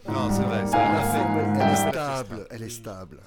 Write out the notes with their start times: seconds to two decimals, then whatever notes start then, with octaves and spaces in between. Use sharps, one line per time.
0.08 G#2
0.29 G3
0.51 A#3
0.73 G#2 F5 G#5
0.95 A#3
1.17 G#2
1.39 G#2
1.60 G3 E5 G5